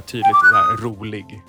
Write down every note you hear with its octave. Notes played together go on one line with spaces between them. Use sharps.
G5
D6
F#6
D#6